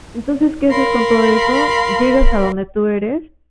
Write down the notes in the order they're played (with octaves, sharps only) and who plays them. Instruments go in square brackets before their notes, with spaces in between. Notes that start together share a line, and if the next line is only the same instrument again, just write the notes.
[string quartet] A#4 F5 B5 C6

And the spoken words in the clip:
Entonces, ¿qué haces con todo eso? Llegas a donde tú eres,